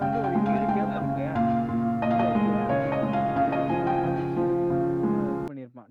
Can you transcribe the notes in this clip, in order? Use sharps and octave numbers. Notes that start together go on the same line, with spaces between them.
C#3 G5
F5
G5
G#3
F5
G#3 G5
C#3
A#2 F5
A#2
A#2 D#5
F5
D#5
G#3
C#3 C#5
D#5
G#3
F5
C#3 F5
D#5
F3 G#5
G5
C#3
F3
C#3
G#3